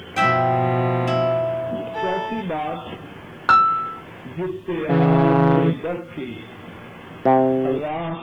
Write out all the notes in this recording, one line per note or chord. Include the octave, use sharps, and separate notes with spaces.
B2 F3 E4 E5 G5
E4
A4
E6
C#3 E3
C3